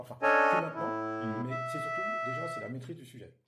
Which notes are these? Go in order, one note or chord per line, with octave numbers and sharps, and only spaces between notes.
C#4 D4 A4 C#5 D#5 G#5
A2 E4
E5